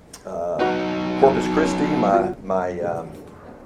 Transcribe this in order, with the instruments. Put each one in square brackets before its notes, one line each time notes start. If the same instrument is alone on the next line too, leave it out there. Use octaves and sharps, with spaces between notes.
[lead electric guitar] F#3 D#4 [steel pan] F#4 B4 F#5
[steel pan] C#4
B3 F4 F#4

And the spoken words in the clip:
uh, Corpus Christi. My, my um,